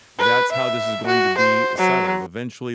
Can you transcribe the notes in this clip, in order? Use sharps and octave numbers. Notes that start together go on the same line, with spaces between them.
B4
E5
F#4
C5
F#3